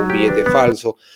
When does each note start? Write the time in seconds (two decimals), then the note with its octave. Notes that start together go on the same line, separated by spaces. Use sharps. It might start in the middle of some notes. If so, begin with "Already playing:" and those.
Already playing: F#3
0.08 G4 C#5
0.18 C5
0.28 D4 B4
0.46 B3